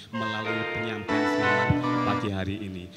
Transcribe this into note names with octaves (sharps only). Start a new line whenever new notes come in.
C5 A#5 C6
D#4 F4 A4 A#4 D#5 F5
C#4 D4 F#4 A4 B4 E5
B2 D#5 F#5 A5 C6
A#3 B3 D4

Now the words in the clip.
melalui penyampaian firman pagi hari ini.